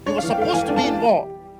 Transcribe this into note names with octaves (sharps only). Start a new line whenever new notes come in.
D4 C#5
F5
E3
G5
A3 F5
E3 G#5
D4
A5
D4